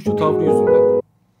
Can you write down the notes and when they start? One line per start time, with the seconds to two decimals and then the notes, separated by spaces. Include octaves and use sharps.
0.06 G#2 G#4
0.27 F#4
0.42 A#4
0.47 F#3 B3 G#4
0.67 B4